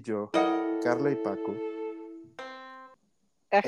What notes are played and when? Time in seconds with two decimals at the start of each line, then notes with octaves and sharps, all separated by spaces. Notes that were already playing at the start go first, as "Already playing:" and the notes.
0.34 G3 E4 A4 A#4 C#5 D#5 E5 F#5
2.39 C4